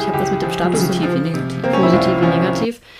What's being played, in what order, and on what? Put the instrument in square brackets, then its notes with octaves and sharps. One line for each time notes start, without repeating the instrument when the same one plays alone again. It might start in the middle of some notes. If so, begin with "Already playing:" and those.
Already playing: [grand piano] C#2 C#3 [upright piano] C#4 E4 G4 G#4
[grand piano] C#2 [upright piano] G4
[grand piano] F3
C#3
F3
C3
[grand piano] A#3 [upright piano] C4
[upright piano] C#4
E4
[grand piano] C2 [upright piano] F4
[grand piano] F3 [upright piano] C#4